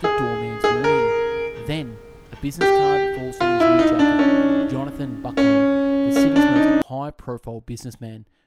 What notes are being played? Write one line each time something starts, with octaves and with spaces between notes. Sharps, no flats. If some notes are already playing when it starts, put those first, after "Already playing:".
G#4
G#4
A#4
G4
F4
E4
D#4
D4
C#4
C#4
C#4
D4
D#4